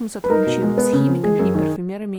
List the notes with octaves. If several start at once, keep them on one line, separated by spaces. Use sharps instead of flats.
B4
D#4 A#4
B2
G#3
B3
C#3
F3
G#3 G#4
F#2
D#3